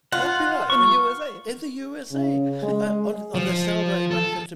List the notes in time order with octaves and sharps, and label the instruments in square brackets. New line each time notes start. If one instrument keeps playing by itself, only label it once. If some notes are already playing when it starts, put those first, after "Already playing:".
[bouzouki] F4 [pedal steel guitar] F#5
[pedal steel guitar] C#6
[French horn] C#3
G#3
[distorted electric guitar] F3
A4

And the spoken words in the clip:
Popular. In, the USA. In the USA. uh, und, und dasselbe, ich meine, ich könnte